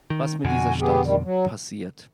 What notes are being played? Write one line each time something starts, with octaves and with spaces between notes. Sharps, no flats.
D#3
F2 B2 D3 F#4 G#5
B3 G4 G#4
D2 D#3 G3
F#3